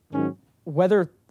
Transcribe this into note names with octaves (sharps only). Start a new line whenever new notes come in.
G#2 D#3 F#3 C#4